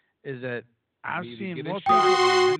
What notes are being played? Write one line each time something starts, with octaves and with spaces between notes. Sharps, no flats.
F#4 G5 C6 D#6